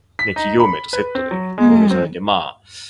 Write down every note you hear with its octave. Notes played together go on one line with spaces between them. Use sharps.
B6
D#4
B5
B4
C4
F#3
G#3
C4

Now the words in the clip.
ね、企業名とセットで公表されて、まあ、